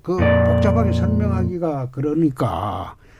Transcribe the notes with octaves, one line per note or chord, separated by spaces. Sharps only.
F2 A#2 D5